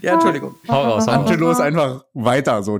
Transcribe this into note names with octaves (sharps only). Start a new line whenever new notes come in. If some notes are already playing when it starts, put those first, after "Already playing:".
E4
A#3
A#3
A3
A#3
A3
B3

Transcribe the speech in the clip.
ja, Entschuldigung. Hau raus, hau raus. Angelo ist einfach weiter so.